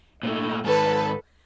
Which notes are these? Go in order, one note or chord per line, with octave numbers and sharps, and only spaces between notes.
A#2 A3
G#2 D#3 A4 B4